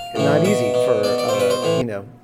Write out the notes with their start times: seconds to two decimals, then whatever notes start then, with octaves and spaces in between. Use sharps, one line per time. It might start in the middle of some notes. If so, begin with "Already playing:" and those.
Already playing: F5
0.16 A2 E3
0.44 B2 E5
0.74 B2
1.03 B2 D5
1.18 D5
1.29 B2 C5
1.39 B4
1.50 C5
1.63 A2 E3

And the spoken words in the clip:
not easy for uh, you know